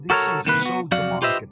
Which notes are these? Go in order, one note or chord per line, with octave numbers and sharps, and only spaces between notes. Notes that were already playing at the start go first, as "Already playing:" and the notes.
F#4 A4 A#4 C5 C#5
C2 D#3 A#3 B4
B3 F#4
F2 F#3 F#4 D5 F5
F4 G4 B4 C5 D#5 E5